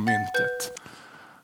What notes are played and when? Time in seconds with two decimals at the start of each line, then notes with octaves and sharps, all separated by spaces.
0.07 F#5 A6
0.34 B4 G6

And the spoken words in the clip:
myntet.